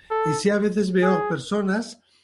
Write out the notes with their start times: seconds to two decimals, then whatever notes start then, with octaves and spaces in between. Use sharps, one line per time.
0.11 A4
1.03 G#4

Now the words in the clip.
Y si a veces veo personas